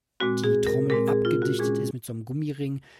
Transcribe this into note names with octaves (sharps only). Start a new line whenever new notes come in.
A#2 G#3 C4 F#4
G#4
A#4
A#2 G#3 C4 A#4
G#4
F4
F#4
A#2 G#3 C#4 G#4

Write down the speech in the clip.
die Trommel abgedichtet ist mit so einem Gummiring,